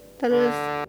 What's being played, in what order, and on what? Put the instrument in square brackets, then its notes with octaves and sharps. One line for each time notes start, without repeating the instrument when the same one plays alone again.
[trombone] D3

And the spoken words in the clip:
tal vez